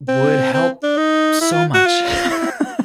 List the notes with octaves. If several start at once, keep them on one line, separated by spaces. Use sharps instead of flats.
C4
C4
D4
D#4
E4
F4
F#4
F4
E4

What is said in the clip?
would help so much.